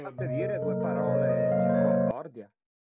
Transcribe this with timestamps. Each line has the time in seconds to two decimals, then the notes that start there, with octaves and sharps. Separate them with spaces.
0.18 C3 D#5
0.40 A4
0.62 F#3 A#3 A#4
0.80 A#4
0.84 C5
0.98 D#5
1.07 C3 C#5
1.29 D#5
1.52 F#3 A#3 F5
1.69 C5
1.74 C#5